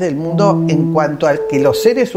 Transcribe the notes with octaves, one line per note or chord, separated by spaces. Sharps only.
E3
A4